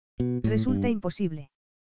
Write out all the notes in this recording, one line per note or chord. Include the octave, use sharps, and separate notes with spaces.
B2
A2
G2